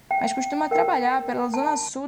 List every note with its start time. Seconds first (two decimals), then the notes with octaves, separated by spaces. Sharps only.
0.11 G5
0.71 A#4 G5
1.54 A5